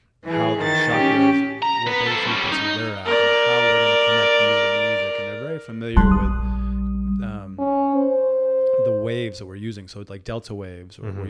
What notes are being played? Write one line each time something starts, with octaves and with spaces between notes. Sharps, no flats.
E3 G#4
D#3 A6
C#4 G4
A#5
B3 B4
A4 C5
G3 C#4
D#4
A#4 D5
G3 A5 C6 F#6
A#1 D#6
C#4
C5